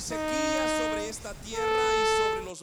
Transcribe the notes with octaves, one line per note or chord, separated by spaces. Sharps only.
D#4
A4